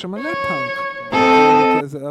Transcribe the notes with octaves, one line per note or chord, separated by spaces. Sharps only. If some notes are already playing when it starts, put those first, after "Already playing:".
C#5
C4 A4 D#5